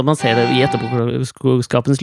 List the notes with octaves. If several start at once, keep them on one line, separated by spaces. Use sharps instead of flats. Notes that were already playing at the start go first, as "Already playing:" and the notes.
B2 F#3 G4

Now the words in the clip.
at man ser det i etterpåklokskapens